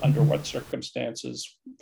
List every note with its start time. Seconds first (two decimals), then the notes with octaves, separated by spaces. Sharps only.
0.04 D3
0.19 D3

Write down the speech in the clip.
under what circumstances,